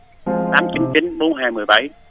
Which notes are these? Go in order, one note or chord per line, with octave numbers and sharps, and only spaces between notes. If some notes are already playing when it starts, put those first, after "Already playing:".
F3 G#3 C4 F4
C3